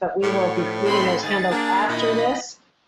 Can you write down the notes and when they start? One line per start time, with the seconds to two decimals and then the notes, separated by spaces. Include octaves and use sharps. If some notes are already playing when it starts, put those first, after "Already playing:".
0.23 A2 G3 G4 C#5
0.56 G2 B2 F3
0.86 G#3 A3 C4 B5 C6
1.23 G#2 C3 D#3 G#4 A6
1.52 A#3 D4
1.88 A#2 D#3 D4 E4 D#5 B5